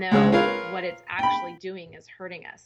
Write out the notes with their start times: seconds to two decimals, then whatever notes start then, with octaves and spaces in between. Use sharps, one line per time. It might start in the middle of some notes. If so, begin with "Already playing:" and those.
0.11 C#2 G#3 G#4 C#5 E6
0.32 F4 G#4 A#4 B4 C#5 F5
1.19 G5 B5